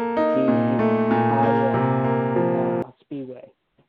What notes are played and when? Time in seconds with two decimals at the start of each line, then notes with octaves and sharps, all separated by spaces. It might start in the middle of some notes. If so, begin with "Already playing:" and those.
Already playing: A#3 A4
0.17 D#4
0.48 A#2
0.79 A3
1.11 A#2
1.43 A#3
1.74 C3
2.04 A#3
2.36 F3